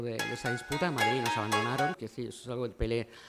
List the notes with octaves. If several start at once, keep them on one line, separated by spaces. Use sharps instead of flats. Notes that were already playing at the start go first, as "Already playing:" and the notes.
G#4
F#5
D#4
G#4 C#5 G#5
D#4
G#4 C#5 G#5
F#4